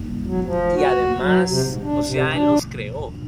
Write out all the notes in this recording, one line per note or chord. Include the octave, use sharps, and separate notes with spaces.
F#3
F3
F#4
F#3
C3
G#2
D4
C3
D4